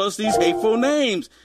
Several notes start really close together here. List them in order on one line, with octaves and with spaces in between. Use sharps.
E5 G5 F5 A#4 F4